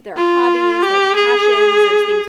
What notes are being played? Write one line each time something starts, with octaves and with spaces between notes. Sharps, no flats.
F4
G4
G#4